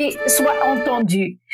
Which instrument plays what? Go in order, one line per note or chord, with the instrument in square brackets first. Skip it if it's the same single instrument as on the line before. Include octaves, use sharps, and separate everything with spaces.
[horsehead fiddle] A4 D5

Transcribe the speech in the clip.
soit entendu.